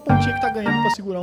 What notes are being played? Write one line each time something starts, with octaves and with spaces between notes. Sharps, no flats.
G1 G2 D3 A#3 G5
D3 A#3 A#5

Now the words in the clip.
pontinha que está ganhando para segurar